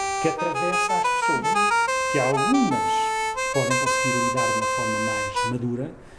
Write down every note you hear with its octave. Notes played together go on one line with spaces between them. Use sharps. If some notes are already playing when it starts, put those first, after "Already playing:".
Already playing: G4
D#4
G#4
G#4
A4
B4
A#4
A4
G#4
A#4
C5
A4
G#4
G4
A4
C5
C#5
C5
C5
C5
C5
B4